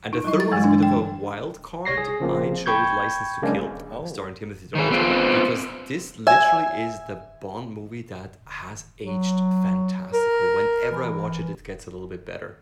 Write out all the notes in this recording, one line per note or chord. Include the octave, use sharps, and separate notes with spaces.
D#4
F#3 G3 E4 D#5
A6
G2 E3 G#3
D3 D4
G5
C2 C#5 A#6 C7
G#4
C#3 F3 A#3 C4
G5 B5 C#6 G6 G#6
C#3 F#3 G#3 A#3 C#4 D4
D#3 G#4
B3 C4 F4
E5 G#5
F#3
A#4
E3